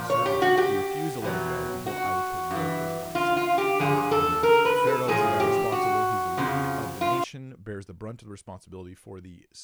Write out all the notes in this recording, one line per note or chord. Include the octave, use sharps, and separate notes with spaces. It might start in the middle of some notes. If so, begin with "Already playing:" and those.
Already playing: A#2 F3
C#5
G4
F#4
G4
E2 B2 F#3
F#4
G2 E3
F4
F4
G4
G2 D3 F3 G#4
A4
A#4
B4
A4
A2 F3 G#4
G4
F#4
F2 C#3 F3
F4